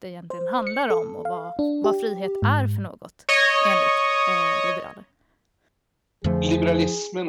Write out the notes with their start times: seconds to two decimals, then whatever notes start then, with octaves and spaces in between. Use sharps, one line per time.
0.30 C5
0.67 C#7
0.90 A4
1.25 F5
1.59 D4
1.84 G4
2.42 G#2
3.29 C#5 D#5
6.24 F2 D3 F3 A3 G#4